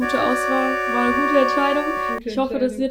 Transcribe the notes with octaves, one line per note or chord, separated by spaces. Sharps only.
F#4 C#5 D5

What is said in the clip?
Gute Auswahl, war eine gute Entscheidung. Gute Ich hoffe, dass dir Entscheidung.